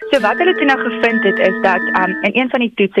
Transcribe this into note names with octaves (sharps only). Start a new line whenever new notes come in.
A4 G6
A#3 A6
A4 A#6
A4
A#3
A#3
A#6
A#3 A6
A4
A#6
A#3
A#3 A6
D#4 A6
D#4 G6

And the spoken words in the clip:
So wat hulle toe nou gevind het is dat um in een van die toetse